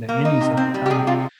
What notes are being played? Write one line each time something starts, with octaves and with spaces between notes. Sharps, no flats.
A#3
D#4
C3
C4
G3
G4
C3 G#4
C3 F4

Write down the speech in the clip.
to Annie's at the time.